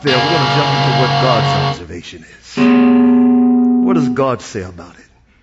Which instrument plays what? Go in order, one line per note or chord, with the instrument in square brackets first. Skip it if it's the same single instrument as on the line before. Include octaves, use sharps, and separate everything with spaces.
[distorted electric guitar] C#3 A#3
[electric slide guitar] B3 G4 G#4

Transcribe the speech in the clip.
there. We're going to jump into what God's observation is. What does God say about it?